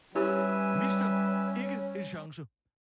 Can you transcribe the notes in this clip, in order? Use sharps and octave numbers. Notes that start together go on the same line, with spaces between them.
G3 C#4 E4 G4 B4 C#5 E5 G#5